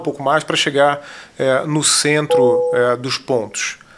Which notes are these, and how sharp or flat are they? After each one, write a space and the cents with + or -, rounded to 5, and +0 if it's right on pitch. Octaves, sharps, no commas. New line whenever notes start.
B4 +0 G#5 +0